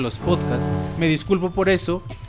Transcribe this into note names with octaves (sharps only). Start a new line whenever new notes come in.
F#2 D3